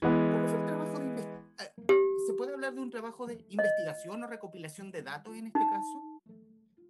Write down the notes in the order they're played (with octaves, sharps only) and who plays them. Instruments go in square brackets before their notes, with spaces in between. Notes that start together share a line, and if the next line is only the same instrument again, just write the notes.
[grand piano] E3 G#3 B3
[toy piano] G4
D#5
D#4